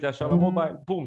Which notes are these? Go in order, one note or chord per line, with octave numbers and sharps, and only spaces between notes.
C3
F3
F#3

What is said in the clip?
זה ישר למובייל, בום,